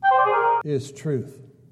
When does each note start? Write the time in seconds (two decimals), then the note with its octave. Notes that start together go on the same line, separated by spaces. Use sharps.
0.04 G5
0.11 C5
0.18 D5
0.25 G#4
0.33 A#4